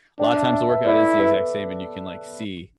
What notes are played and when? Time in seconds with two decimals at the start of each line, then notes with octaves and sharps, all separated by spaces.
0.19 D4 D5 G5
0.36 E5 A5
0.53 E5 A5
0.69 B4 E5
0.86 E4 A4 D5
1.19 B4 E5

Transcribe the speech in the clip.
A lot of times the workout is the exact same, and you can like see